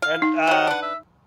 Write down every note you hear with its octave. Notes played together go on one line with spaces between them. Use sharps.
F5
D#4
C3 F#3 F#5
D4 B4
E5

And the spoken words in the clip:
and uh,